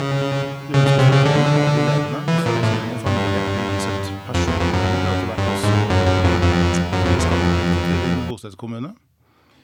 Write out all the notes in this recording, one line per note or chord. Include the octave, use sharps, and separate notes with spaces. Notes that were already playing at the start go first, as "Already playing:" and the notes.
Already playing: C#3
C#3
C#3
C3
C#3
D3
E3
A#2
A2
G2
F2
E2
F2
F#2
G2
G#2
F#2
F#2
F2
F2
F#2
F2
E2
F2